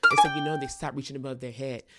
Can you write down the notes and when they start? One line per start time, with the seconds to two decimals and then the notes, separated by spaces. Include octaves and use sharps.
0.03 F6
0.11 D6
0.18 G#5
0.25 G5